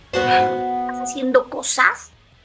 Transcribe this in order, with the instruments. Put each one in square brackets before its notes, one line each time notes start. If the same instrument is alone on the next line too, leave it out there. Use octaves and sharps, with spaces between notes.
[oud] B3 F#4 C5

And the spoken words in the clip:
estás haciendo cosas